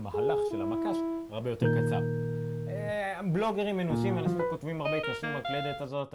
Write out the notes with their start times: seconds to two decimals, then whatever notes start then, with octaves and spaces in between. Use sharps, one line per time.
0.14 G#4
0.51 E4
1.62 A#2 D#3 A#4 G6
3.90 A#2
4.11 F#4
4.26 F3
4.39 B4
4.85 D#5
5.03 A#4
5.23 A#3
5.44 F5